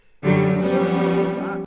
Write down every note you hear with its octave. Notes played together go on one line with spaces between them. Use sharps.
F#2 D3 F#3 G3
F3 G3 B3 C#4